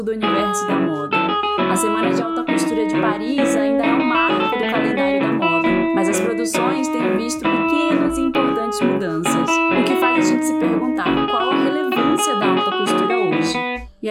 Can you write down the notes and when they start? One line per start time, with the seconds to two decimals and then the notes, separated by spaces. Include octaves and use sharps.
0.23 G#2 E3 G#4
0.68 F#2 C#3 E3
1.13 F#2 E3 A4
1.29 G#4
1.43 G#4
1.58 C#2 B2 F#3 E4
2.03 E2 C#3 F#3
2.48 F#2 E3 D#4
2.93 E2 D#3 F#3
3.38 G#2 E3 C#4
3.83 C#2 C#3 E3 D#4
4.00 D#4
4.15 E4
4.29 G#2 D#3 F#3 G#4
4.40 A4
4.52 B3
4.63 A3
4.74 D#2 C#3 E3 B3
4.97 C#4
5.20 C#2 C#3 E3
5.42 E4
5.64 D#2 D#3 F#3 E4
6.10 G#2 F#3
6.54 E2 D#3 F#3 D#4
7.00 E2 B2 F#3
7.44 G#2 E3 E4
7.90 F#2 C#3 E3
8.35 C#2 C#3 E3 G#4
8.81 C#2 C#3 F#3
9.26 D#2 C#3 E3 G#4
9.48 E4
9.71 F#2 C#3 F#3 G#4
9.90 F#4
10.02 E4
10.15 G#2 D#3 F#3 D#4
10.62 F#2 E3
11.06 D#2 C#3 E3 F#4
11.17 G#4
11.28 G#4
11.40 F#4
11.51 C#2 C#3 E3
11.92 F#4
11.96 D#2 C#3 E3 G#4
12.19 G#4
12.41 D#2 C#3 F#3 F#4
12.57 G#4
12.72 F#4
12.86 D#2 D#3 F#3 G#4
13.10 F#4
13.31 G#2 E3 B3
13.55 B3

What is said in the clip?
do universo da moda. A Semana de Alta Costura de Paris ainda é um marco do calendário da moda, mas as produções têm visto pequenas e importantes mudanças, o que faz a gente se perguntar qual a relevância da alta costura hoje. E